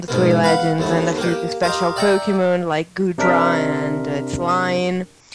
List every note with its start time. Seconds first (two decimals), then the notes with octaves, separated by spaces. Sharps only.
0.08 G#2 B2 A#3
0.44 B4 F5 F#5
0.78 D#2 A3 B3
1.17 A#3 G4
1.63 F4 G4 A#4 D#5
1.96 D5 E5 G5 A#5 C#6
3.18 C3 D4 A#4 B6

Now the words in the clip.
the three legends and a few special Pokemon like Goodra and its line.